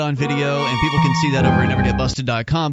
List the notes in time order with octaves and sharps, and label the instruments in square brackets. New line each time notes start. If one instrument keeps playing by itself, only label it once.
[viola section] A#3 F#4 B4
[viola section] A#5 [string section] C#6 D6
[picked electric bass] E3
[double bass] E2 G#3 [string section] G2 [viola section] C4 G5 G#5
[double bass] C2